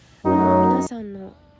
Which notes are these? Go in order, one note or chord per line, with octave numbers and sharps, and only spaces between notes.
F#2 F#3 D#4